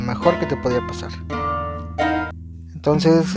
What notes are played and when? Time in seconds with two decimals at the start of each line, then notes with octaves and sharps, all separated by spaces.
0.22 F4 B4 C5 E5 A#5
0.71 F4
1.30 D3 A#3
1.98 D#4 E4 A#4 D#5 F5 F#5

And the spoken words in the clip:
mejor que te podía pasar. Entonces